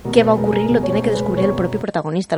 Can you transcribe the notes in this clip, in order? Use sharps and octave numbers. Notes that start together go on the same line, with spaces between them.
B2 A#4
B4
G#3 A#4
A#4
B2
C#5
C5
G#3
B4
B2 C#5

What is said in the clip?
qué va a ocurrir lo tiene que descubrir el propio protagonista.